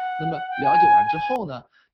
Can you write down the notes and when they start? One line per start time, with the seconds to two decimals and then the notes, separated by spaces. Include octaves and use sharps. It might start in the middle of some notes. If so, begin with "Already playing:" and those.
Already playing: F#5
0.49 G5
0.63 G#5
1.06 G#5